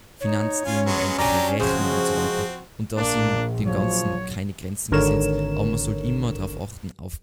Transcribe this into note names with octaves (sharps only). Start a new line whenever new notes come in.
D#4 C#5
C#4 F4 G#5
F#3 G#3 B3
F#3 D4 G4 D5 G#5 A#5
C#3 F3 G#3 C4 C#4 F#4 C5
A#1 A#3 D4
F3 F#3 C#5
G#1 D3 A#4 C#5 E7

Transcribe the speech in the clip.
Finanzthemen, irgendwelche Rechner und so weiter. Und da sind dem Ganzen keine Grenzen gesetzt, aber man sollte immer darauf achten, auf